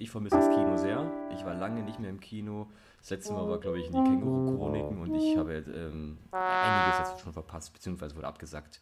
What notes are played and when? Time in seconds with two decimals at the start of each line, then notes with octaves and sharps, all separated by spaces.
0.32 D4 E4 G4
3.25 G#3
3.64 B4
3.93 C4
4.22 C3
4.58 D2
5.08 D#4
6.35 F#3